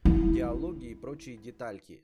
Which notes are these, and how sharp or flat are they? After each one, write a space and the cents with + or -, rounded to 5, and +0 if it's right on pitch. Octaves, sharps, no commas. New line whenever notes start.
G#3 -5 E4 -5